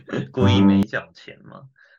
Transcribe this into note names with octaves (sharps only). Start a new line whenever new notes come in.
G2